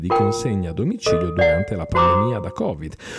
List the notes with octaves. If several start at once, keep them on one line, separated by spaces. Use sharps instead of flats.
F4 A#4 G5
A4 D#5
D5 F#5
F#4 C5 A#5 D6 D#6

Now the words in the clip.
di consegna a domicilio durante la pandemia da Covid,